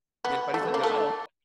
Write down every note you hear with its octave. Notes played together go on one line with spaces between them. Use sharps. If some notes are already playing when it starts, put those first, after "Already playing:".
B3
A3
A#3
A3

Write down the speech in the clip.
del Paris Saint-Germain.